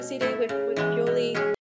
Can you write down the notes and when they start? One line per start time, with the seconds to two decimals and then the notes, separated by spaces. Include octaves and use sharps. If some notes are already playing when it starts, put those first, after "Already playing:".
Already playing: B2 C#4
0.21 A3 E4 A4
0.49 C#3
0.76 E3 G#3 B3
1.07 B2
1.34 G#3 C#4 G#4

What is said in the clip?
OCD was, was purely,